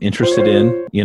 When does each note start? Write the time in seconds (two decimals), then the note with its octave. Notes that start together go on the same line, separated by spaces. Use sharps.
0.23 F4 C5
0.31 C#5
0.39 C5